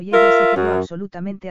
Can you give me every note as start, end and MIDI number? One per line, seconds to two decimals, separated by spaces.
0.13 0.54 65
0.13 0.54 70
0.13 0.54 76
0.55 0.81 42